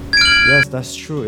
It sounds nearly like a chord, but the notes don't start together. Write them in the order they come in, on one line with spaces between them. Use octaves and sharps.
G#6 D7 F6 F#7